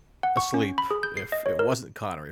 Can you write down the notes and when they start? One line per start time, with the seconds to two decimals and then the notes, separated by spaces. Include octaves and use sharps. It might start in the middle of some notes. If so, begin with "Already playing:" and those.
0.23 F#5
0.37 C#6
0.54 C#4
0.78 B5
0.91 G#4
1.03 G6
1.17 C7
1.32 D#5
1.46 C#5
1.59 A#4